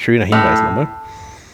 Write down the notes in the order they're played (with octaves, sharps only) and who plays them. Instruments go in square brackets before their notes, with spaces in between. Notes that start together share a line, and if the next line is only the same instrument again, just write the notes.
[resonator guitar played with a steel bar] A2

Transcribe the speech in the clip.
schöner Hinweis nochmal.